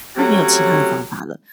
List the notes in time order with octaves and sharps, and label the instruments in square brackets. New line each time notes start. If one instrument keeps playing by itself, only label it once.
[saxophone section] F#3 A3 C4 C#4 G4